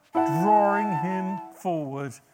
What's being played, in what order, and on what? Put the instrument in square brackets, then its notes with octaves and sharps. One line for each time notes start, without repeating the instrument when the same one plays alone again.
[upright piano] E4 E5 F#5 [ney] A5